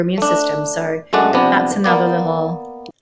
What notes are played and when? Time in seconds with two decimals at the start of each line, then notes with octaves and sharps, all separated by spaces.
0.18 A3 D4
1.13 F#2 G#3 A3 D4 D5 F#5
1.33 C3 F3 B3 D4
1.84 A#3 B3 D5